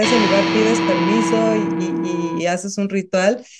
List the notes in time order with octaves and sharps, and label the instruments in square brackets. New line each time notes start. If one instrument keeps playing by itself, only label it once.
[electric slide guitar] F3 E4 A#4 C#5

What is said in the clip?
ese lugar, pides permiso y, y, y haces un ritual